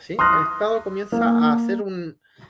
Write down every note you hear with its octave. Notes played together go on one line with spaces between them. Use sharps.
C6 D#6 F6 F#6 A#6
A#3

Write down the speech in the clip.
¿sí? El Estado comienza a ser un